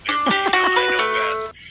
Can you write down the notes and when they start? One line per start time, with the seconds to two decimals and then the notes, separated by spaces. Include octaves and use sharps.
0.09 D4
0.31 G4
0.53 F#4
0.76 B4
0.99 A3